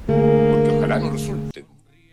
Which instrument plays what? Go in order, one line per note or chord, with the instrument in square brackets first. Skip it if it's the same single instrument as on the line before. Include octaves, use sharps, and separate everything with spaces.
[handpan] D3 A3 G#4 [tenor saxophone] A#3